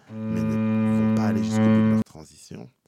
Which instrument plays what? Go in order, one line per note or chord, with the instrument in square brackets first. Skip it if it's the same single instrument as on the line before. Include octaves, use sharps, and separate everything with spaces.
[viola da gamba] A2
A2